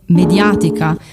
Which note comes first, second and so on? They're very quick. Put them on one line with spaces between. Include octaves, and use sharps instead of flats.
D4 A3 G#4 F4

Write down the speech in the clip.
mediatica